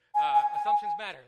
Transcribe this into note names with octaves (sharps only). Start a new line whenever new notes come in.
G#5
G#5
G#5